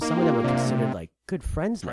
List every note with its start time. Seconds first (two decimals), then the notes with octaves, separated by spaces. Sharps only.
0.01 A#3 D#4
0.17 G4
0.22 F4
0.43 C3 D4
0.65 A3